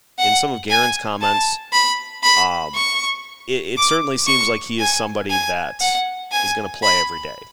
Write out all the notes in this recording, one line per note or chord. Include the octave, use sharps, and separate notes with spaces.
F#5
G#5
A5
B5
B5
C#6
D6
C#6
G#5
G#5
F#5
G#5
B5